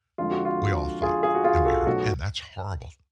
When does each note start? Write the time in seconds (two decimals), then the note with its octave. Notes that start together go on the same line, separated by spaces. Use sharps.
0.18 F2 D3 G#3 F4
0.31 F#4
0.45 F4
1.02 F4 G#4
1.23 F4 G#4
1.35 F#4
1.44 F4 G#4
1.65 F#4 A4
1.86 B1 B2 F#3 A3 F#4